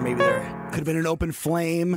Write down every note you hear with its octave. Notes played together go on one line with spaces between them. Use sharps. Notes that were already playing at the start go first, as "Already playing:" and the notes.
Already playing: D#2 C#3 F3 A3
C#5
C5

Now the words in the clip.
Maybe there could have been an open flame.